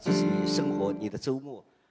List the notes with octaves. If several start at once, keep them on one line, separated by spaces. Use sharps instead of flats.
D3 F3 G3 A3 D4